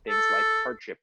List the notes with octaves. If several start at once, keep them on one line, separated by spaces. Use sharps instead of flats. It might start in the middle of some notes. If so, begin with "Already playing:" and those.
A4